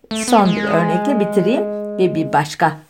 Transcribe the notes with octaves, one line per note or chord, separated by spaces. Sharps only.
A3
B3
G#3